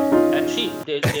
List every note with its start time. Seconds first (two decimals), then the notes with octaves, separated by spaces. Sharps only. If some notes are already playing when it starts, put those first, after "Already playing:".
Already playing: C#4 D#4
0.12 D#4 F4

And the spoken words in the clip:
Eh, sí,